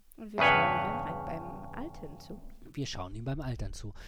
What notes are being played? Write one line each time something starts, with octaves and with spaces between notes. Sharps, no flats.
E2 G2 C#3 B4 C#5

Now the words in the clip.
Und wir schauen Rembrandt beim Alten zu. Wir schauen ihm beim Altern zu.